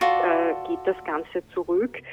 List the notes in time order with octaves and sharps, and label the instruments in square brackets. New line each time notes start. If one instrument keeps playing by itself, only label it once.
[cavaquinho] F4 F#4 A4 D5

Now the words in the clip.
äh, geht das Ganze zurück.